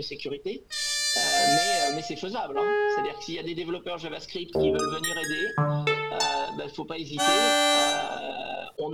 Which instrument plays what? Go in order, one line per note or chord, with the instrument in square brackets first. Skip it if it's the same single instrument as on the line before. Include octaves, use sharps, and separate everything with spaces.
[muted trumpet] D5
[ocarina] F5
[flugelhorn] G#4
[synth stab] D#2
D#6
A#6
G#6
D3
A4
A5
[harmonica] D4 G5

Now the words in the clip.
sécurité, euh, mais mais c'est faisable. Hein. C'est-à-dire que s'il y a des développeurs JavaScript qui veulent venir aider, il ben, faut pas hésiter. on